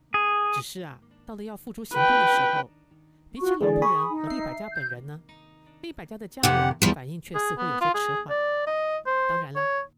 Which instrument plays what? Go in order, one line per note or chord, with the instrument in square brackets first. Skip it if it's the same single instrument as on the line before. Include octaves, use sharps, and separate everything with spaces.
[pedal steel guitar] G#4
[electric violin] B4 G5
[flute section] F4 F#4 C#6
[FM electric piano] D3 E3 G#3 [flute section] G#4 D5
[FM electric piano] G#4 B5 D#6 [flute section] C#6
[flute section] D#4
[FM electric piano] E5 C7
[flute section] G6
[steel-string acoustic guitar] F2 C3 [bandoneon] G4 F#5
[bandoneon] E2 [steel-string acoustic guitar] F3 G3
[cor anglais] G#4
B3
F4
G#4
D5
D#5
C5
C#5